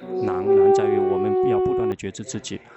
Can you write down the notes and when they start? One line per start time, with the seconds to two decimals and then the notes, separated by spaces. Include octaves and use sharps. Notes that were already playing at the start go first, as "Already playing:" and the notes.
Already playing: C3 F#3 B3
0.10 F#4
0.44 G4
0.77 F#4